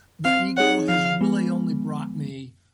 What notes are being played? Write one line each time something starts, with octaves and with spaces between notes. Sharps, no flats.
C4 F5
D#4 G#4 C#5 F#5
F3 F5
G#3 B3